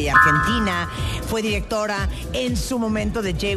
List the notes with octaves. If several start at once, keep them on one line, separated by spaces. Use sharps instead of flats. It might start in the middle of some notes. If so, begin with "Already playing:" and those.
C6 D#6 E6 F#6 G#6 A6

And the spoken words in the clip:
y Argentina. Fue directora en su momento de J.